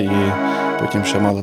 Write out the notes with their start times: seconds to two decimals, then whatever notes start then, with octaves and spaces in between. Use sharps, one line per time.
0.05 D#3 G#3 C#4 E4 F#5
0.93 D#3 G#3 C#4 E4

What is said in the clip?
і потім ще мали